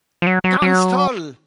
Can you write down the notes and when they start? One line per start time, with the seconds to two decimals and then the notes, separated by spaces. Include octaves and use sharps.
0.22 F3
0.27 F#3
0.44 F#3
0.62 F#3